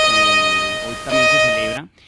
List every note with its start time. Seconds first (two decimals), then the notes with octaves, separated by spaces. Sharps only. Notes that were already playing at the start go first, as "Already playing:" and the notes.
Already playing: D#5
1.11 D#5